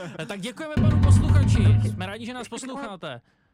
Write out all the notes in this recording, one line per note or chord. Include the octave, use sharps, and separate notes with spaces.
G#2
F#2
F#2
F#2
F#2
A2
G#2